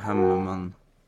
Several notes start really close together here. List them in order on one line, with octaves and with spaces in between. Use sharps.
A5 A#4 F#4 F#5 G5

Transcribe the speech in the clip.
hem mig, men